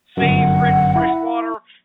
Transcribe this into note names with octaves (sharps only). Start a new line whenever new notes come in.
G1 F#2 F#5
E4